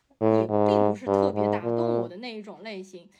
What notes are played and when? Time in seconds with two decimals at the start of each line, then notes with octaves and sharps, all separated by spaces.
0.21 A2
0.49 G#2
1.07 G2
1.35 G#2
1.63 A#2